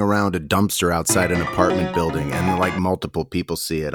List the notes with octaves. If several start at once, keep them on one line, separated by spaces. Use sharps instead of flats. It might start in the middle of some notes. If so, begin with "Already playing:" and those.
A2
B6
A#1
D6
E4
F#3
A#5
C#3
C2
G#5
G#1